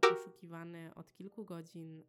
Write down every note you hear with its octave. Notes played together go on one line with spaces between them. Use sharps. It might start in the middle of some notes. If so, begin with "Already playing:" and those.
F#4 G4 A#4 D6 E6